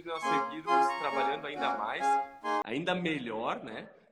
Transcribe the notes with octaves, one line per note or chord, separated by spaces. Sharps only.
C#6
A#3 C#4 G#4 G#5 C6
C#4 F4 G#4 C6 D#6
A#5 C#6
A#3 C#4 G#4
A#3 C#4 F#4
C#4 G#4 F5 G#5
A#3 D#4 G#4 G#5 C6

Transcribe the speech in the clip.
de nós seguirmos trabalhando ainda mais, ainda melhor, né?